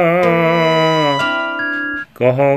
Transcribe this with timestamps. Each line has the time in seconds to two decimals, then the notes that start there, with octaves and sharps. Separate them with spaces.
0.23 A#3 B5
1.19 C4 D4 E4 F6 F7
1.59 G#6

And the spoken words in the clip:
ਕਹੋ